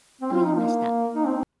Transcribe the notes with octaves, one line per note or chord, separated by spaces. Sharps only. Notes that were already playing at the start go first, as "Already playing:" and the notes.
C4
F4
D#4
A#3
D#4
C4